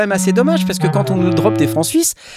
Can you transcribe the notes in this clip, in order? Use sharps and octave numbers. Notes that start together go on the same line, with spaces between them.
F#3
D#3
C#3
C3
A2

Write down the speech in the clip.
même assez dommage parce que quand on nous drop des francs suisses,